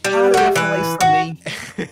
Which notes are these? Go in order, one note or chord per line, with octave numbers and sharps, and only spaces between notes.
G3
G3 F#4
E3 B4
F#4